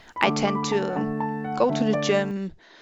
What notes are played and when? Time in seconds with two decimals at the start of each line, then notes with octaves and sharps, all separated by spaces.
0.16 B5
0.23 D3 A3 D6
0.47 D6
0.55 B5
0.63 D6
0.72 A5
0.89 F#5
0.96 D3 A3 A5
1.20 A5
1.44 F#5
1.69 D3 A3 E5
1.93 D5